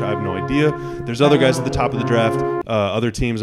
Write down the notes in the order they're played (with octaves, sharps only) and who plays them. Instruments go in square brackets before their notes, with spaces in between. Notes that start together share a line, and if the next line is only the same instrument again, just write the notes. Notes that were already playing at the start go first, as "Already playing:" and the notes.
Already playing: [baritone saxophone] C#3 [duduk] F4
[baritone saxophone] F3
E3
C3
C#3
[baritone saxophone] C3 [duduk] F4
[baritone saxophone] C#3